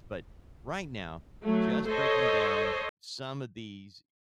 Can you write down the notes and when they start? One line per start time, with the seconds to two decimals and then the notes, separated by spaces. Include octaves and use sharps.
1.44 F#3 A3
1.87 A4 C5 C#5 D#5